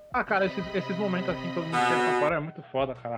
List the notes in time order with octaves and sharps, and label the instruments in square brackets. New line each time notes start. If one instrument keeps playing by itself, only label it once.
[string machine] C3 D#5 B5
[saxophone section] B2 B3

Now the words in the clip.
Ah, cara, esses, esses momentos assim, todo mundo chega pra parar, é muito foda, cara.